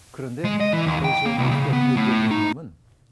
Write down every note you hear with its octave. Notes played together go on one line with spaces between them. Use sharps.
G#3
D#5
E3
D#2
G5
A#3
C2
C#3
B3
A2
D#4